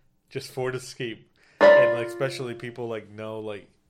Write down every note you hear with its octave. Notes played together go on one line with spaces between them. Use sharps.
F4 A#4 D5 B5